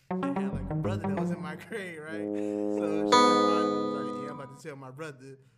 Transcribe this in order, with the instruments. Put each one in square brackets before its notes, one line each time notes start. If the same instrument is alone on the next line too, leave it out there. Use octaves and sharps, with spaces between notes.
[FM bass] F#3
C#4
G3
F#1
D#3
G#2
G3
F3
[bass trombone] G#2
[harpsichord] B3